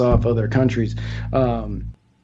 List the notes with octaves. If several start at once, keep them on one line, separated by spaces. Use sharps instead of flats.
A1 A#3